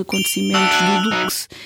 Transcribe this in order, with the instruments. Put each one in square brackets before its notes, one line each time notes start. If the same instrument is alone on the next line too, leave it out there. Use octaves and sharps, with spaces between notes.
[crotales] D7 F7 G7
[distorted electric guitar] D4 F#4 [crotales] E6 F7
[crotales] F#6
[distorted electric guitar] F#3 D#4